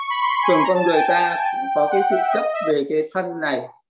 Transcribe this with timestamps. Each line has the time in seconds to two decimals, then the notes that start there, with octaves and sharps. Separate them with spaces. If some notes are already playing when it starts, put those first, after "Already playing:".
Already playing: C#6
0.10 B5
0.22 C6
0.43 G#5
0.64 A#5
0.74 A5
0.85 G#5
0.96 G5
1.90 F#5
2.11 E5
2.28 E5
2.32 D#5
2.53 E5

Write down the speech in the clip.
thường con người ta có cái sự chấp về cái thân này